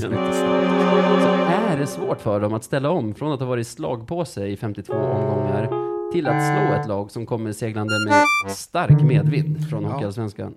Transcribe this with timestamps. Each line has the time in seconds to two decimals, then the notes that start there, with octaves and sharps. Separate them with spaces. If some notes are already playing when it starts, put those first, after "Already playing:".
0.12 F#3 C4 G#4 D5
4.89 C3 F#4 G#4 C#5
5.71 F4 G#4
6.25 D3 D#4 G5
7.89 F6
8.10 D4
8.24 D6
8.42 G2
8.89 D3 D#3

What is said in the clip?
så det så är det svårt för dem att ställa om från att ha varit slagpåse i 52 omgångar till att slå ett lag som kommer seglande med stark medvind från Ja. Hockeyallsvenskan.